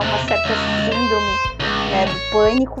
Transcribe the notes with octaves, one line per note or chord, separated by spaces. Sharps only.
C3
E5
C#2
C5
C#2
C#5